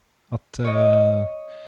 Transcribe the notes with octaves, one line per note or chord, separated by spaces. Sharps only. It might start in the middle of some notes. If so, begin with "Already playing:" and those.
C#5 D#5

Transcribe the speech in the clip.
At uh,